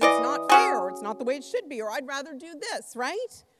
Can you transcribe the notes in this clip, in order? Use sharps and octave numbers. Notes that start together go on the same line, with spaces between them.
E3 D5 D#5
C#4 F#4 G#4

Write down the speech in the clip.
it's not fair or it's not the way it should be or I'd rather do this, right?